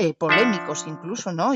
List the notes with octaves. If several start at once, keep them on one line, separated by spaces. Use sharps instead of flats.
F3 D4 E5 F#5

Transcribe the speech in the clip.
polémicos incluso, ¿no?